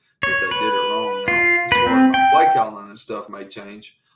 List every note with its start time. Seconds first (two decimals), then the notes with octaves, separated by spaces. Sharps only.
0.23 C#5
0.51 B4
1.28 F4
1.72 B4
1.86 C4
2.14 G5